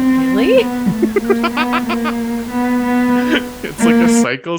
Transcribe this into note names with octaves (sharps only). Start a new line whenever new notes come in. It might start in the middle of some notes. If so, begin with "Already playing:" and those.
Already playing: C4
B3
A3
A#3
B3
A#3
B3
B3
A#3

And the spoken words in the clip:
really? it's like a cycle.